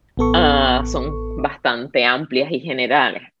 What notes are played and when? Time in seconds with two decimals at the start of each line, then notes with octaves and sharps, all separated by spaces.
0.17 A1 B3 A4 C#6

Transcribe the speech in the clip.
ah, son bastante amplias y generales.